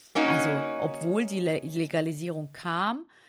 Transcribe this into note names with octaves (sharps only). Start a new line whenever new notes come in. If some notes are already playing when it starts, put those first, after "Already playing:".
A#3 C#4 D#4 F#4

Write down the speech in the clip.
Also, obwohl die Legalisierung kam,